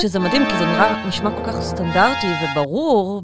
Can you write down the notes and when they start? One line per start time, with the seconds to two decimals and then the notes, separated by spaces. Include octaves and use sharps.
0.14 A3 D#4 A4 C#5 G5 A5
1.01 E2 A#2 F3
1.82 F5 G#5 A#5